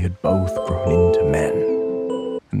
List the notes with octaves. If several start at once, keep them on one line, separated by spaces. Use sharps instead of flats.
A3 E5
G4
C5
G4
E4 A4
A3
E4
E4
C4
F#3
C4 B4